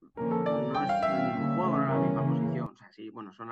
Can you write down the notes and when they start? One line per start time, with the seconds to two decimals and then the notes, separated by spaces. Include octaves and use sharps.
0.17 D3 F3 A#3 C#4 A#4
0.31 A4
0.46 E3 A#3 C#4 D5
0.74 E3 G3 C#4 G5
0.89 F5
1.03 E3 G3 C#4 E5
1.31 D3 G3 A#3 C#4
1.61 C#3 E3 A3 C#4
1.89 E3 G3 C#4 A#4
2.18 C#3 E3 A#3